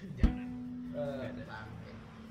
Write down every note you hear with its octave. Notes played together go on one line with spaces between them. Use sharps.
B3